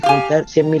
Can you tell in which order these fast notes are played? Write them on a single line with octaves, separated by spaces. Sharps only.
F5 G4 G#5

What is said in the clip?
juntar 100.000